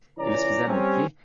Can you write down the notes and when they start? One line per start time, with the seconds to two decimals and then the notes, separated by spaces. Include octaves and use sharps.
0.18 C#2 E3 C#4 D5 A#5
0.66 G3 C4 C#4